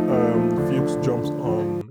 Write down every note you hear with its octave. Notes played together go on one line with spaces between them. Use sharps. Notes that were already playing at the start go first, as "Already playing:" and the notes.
Already playing: F3 A3 D#4
A3
F3
D3 D4
D3
D3
D3
F3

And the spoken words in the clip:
Um, Fuches jumps on.